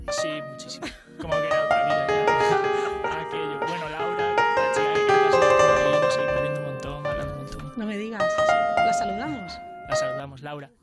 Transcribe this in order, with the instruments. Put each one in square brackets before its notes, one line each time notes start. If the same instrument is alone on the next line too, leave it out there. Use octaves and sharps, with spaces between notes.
[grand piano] D5
D#5
D5
D#5
F5
D#5
G#4
A#4
G#4
G4
G#4
A#4
G#4
A#4
G#4
G#4
A#4
C5
G#4
G#4
G4
G#4
C5
D5
C5
D5
C5
D5
C5
D5
C5
D5
C5
D5
C5
D5
D#5
D#5
F5
F5
D#5